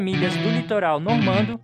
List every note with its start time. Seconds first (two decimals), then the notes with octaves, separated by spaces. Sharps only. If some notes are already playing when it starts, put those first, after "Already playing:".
0.13 D3
0.23 F#3
0.31 E3
1.09 D3
1.21 B2
1.33 A2